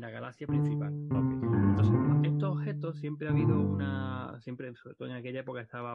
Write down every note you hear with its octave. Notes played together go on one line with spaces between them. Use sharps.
D3
C3
A#2
G2
G2
G#2
A#2
C3
D3
D3
A#2
G2